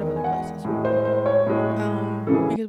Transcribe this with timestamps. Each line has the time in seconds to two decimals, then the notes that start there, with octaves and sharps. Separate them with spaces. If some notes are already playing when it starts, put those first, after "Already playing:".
Already playing: E2 D#3 G#3
0.16 G#5
0.24 F#5
0.65 A2 G#3
0.85 C5
1.05 C5
1.26 C#5
1.47 A2 G#3
2.27 C#3 E3 A4
2.34 G#4